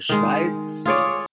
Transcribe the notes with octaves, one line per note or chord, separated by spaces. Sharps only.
D#3 G#3
F4 G#4 C#5 D5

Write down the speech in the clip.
Schweiz,